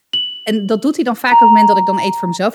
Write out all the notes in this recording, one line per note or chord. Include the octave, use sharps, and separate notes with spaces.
F#7
A#5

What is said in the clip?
En dat doet hij dan vaak op het moment dat ik dan eet voor mezelf